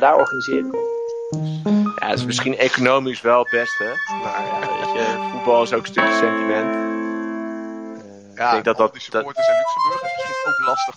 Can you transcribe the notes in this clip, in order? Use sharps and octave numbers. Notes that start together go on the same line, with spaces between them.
F6
C4
A#4
D#3
G#3
D#6
B2
C#6 A6
G3 A5 D6
A3 C4 E4 C#5
E5
B5
C6
C5
F5
C5
F6
E6
G5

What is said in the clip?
daar organiseren? Ja, dat is misschien economisch wel het beste. Maar ja, weet je, voetbal is ook een stukje sentiment. Eh, Ja, ik denk dat dat, die dat supporters in Luxemburg is misschien ook lastig